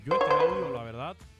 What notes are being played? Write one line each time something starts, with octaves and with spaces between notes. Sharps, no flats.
C5
C#5
C5
B4